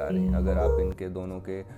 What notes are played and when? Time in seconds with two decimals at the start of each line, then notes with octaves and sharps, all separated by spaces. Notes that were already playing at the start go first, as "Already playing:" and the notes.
Already playing: A#4
0.10 F#3
0.28 C#2
0.47 C#2 B4
0.61 G#4
0.66 C#2 A#4